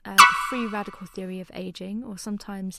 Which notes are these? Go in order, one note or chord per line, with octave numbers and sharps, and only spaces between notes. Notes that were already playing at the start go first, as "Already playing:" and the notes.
B5 C#6 D6 E6 F#6